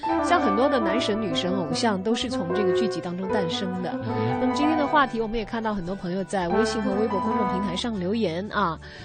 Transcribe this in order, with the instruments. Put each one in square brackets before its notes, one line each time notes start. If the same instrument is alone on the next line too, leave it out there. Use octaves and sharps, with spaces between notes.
[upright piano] A5
[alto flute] E4 [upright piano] G5
[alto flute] D4
C4
[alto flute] D4 [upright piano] F#5
[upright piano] D5
[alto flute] E4
[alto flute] D4 [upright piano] E5
[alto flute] C4
C4
B3
B3
C4
[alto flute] F#4 [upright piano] C5
[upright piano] A4
[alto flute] B3 [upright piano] B4
[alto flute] B3
B3
C4
A3
[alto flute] B3 [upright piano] A4
[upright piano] G5
B5
F#5
G5
[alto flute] A3 [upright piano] G5
[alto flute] C4
B3
[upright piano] B5
[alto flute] A3
[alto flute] B3 [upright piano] B5